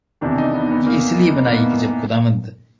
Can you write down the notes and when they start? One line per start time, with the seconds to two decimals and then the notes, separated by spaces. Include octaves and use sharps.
0.21 E2 C3 D#3 D4
0.38 D#4
0.54 B3
0.71 B3
0.87 A#3
1.46 A#3
1.51 B3